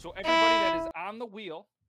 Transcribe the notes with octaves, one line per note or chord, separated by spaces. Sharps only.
E4